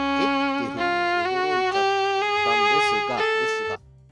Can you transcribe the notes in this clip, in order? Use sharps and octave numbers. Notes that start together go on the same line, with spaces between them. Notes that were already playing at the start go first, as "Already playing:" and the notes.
Already playing: C#4
F4
F#4
G4
G#4
A4